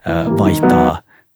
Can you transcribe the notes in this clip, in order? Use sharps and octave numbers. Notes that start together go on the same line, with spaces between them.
E3
G3 A#3
D#3
F#3 B3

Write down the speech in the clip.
vaihtaa